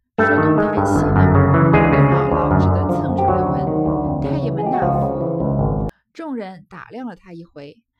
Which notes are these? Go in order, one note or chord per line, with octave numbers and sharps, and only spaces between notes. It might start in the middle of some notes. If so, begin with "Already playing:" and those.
G2 A3 A4
D#3
G#3
G2
G1
F#2
C#3
E3
D2 G#3 G#4
C#3
F3
D2
F#2
D3
F3
F#2
G4
D2 F#3 F#4
C3
D#3
D2
F2
C#3
E3
G#4
G#3 G4
F#4
C#2 F3 F4
C#3
E3
C#2
G#1